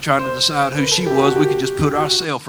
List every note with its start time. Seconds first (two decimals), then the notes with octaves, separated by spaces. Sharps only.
0.19 C5
0.78 B4
0.91 A4
1.06 G4
1.21 F#4
1.36 G4
1.95 F#4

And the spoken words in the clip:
trying to decide who she was, we could just put ourselves